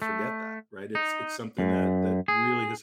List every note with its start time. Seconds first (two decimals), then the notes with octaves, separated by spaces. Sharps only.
0.02 A3
0.95 D#4
1.59 F#2
2.28 G#4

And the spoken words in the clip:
forget that right? It's it's something that that really has